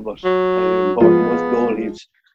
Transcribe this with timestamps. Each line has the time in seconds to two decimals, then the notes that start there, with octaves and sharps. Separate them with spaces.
0.24 F#3
1.00 F3 G#3 B3 F4